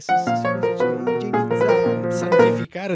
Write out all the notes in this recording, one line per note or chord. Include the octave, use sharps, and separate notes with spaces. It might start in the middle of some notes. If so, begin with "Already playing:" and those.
F3 F#5
A#2 F5
F3 C#5
F3 A#4
B2 B4
B2
A#4
B2
A#2 G#4
F3 A#4
B4
F3 A#4
A#2
F3
F3
B4
A#2 A#4